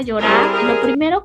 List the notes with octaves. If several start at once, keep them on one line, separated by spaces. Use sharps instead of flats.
G3 C4 E4 G#4 A#4
G#4 A#4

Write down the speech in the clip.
llorar? Lo primero